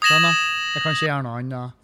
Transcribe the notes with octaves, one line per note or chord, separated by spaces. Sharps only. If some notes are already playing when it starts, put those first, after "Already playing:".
D#6 G#6 A#6 E7 F#7